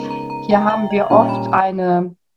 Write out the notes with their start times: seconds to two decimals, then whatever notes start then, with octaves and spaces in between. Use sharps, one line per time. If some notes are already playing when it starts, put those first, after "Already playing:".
Already playing: C#3 G#3 B3 D#4 A#4 A#5
0.10 A#5
0.30 A#5
0.51 G5
0.70 E5
0.91 D#5
1.10 A#2 G3 C#4 G4 A#5
1.29 B5